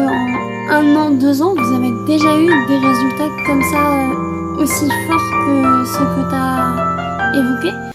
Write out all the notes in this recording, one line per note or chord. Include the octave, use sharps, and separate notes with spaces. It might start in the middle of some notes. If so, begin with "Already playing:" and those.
Already playing: A#2 G3 C4 F5 F6
A6
A#5 A#6
D7
A#2 G3 C4 C6 C7
A2 G3 C4
A2 G3 C4 D6 D7
C3 G3 C4 D6 D7
A6
A#5 A#6
C3 G3 C4 D6 D7
D7
F2 E3 G3 C6 C7
C6 C7
D6 D7
F2 E3 G3
A2 G3 C4 C6 C7
A#5 A#6
D6 D7
A2 G3 C4 D6 D7
E5 E6
F2 C3 F3 C4 D5 D6
F2 C3 F3 C4 E5 E6
E5 E6
F5 F6
C3 F3 A#3 G5 G6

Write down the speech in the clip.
en un an, deux ans, vous avez déjà eu des résultats comme ça euh, aussi forts que ceux que tu as évoqués.